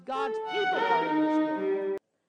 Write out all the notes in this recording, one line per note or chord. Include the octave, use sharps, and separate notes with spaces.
A4
F#5
A#4
D#4
G3